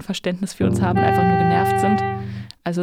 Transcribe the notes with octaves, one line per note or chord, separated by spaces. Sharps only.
F#2 A#2 G3
G4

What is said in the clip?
Verständnis für uns haben und einfach nur genervt sind. Also